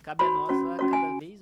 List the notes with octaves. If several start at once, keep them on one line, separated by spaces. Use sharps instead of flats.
F#4 C#5 B5
C#4 F#4 C#5
C#4 F#4 C#5
G#5